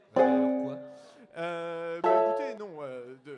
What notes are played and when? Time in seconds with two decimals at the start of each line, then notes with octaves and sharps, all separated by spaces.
0.16 C4 G#4 D5 F#5
2.04 F4 A4 C#5 E5 A5